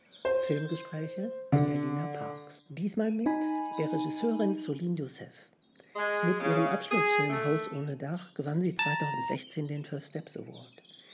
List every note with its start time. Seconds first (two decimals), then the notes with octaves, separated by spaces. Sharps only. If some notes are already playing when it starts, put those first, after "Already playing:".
0.25 C5
1.52 D3
3.26 D#4 G#5 B5
5.95 G#3
6.40 C#3
6.89 G#4
7.29 A3
8.79 A5 A#5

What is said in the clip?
Filmgespräche in Berliner Parks. Diesmal mit der Regisseurin Soline Youssef. Mit ihrem Abschlussfilm Haus ohne Dach gewann sie 2016 den First Steps Award.